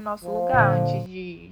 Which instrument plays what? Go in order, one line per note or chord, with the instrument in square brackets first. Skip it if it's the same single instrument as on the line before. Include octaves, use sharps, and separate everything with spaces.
[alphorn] F3
[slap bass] A#2 D3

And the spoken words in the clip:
nosso lugar antes de